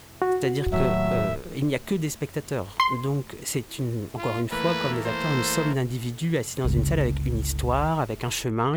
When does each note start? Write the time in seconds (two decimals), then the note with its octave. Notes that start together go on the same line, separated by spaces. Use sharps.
0.22 F#4
0.72 D#2 A2 F#3 E5
2.80 C6
4.17 F4
4.52 E3 A3 A#3 B4
5.05 C5
6.64 G1 C#2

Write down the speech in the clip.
C'est-à-dire qu'il euh, n'y a que des spectateurs. Donc c'est encore une fois, comme les acteurs, une somme d'individus assis dans une salle avec une histoire, avec un chemin.